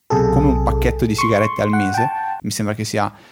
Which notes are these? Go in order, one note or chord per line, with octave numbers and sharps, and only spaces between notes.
B1 C3 G#4 A4
C6 C#6
F#5
G5 A5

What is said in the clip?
come un pacchetto di sigarette al mese, mi sembra che sia